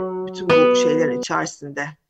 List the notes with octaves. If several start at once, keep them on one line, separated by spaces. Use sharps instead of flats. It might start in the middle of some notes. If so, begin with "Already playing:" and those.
Already playing: F#3
B3